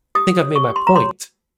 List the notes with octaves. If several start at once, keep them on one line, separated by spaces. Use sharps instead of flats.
G4 D#6
C#5
C#6
G4
C6
A#5
C#5 C6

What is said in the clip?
I think I've made my point.